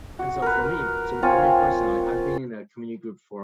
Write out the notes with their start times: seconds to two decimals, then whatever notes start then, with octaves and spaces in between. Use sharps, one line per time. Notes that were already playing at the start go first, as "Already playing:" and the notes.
0.19 F#4
0.42 A#4 B4
1.22 C4 F4 C#5 G#5